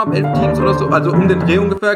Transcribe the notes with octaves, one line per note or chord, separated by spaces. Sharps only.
D3
F5
D#2
D5
D3 C5
D3
F2
F2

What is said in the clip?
habe, elf Teams oder so, also um den Dreh ungefähr.